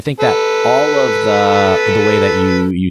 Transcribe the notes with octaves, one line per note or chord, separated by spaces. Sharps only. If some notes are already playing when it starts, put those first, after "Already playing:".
A4 B4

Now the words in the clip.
think that all of the the way that you you